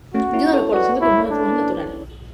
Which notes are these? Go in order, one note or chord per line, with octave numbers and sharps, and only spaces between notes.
A3 C#4 F#4
C#4 E4
A4 C#5
F#4 B4 D5
E4
D4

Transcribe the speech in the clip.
Yo no lo corto, siento que es más, más natural.